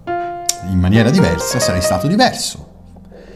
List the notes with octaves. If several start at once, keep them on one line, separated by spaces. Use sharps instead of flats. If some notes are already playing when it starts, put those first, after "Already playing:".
F4
G4
A#4
C5
C#5
D#5
D#5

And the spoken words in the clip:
in maniera diversa, sarei stato diverso.